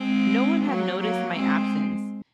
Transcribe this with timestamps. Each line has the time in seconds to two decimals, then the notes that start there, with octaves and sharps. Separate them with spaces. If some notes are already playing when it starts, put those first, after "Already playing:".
Already playing: G#3 C4
0.64 F#3 A#3
0.99 F#3 A#3
1.35 G#3 C4